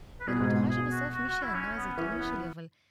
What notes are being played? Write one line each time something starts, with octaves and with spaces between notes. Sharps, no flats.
B4
B2 G#4
G#2
B2
G#4
F#4
F#4
F#4
E4
C#4
B3
E3 C#4
B3